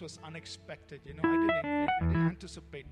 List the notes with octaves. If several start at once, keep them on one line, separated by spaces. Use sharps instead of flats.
E4
E5
D4
F#5
E2
E3